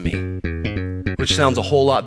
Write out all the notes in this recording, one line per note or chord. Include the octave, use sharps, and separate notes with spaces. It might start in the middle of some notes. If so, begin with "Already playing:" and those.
E2
F#2
E2
G#2
F#2
F#2
E2
F#2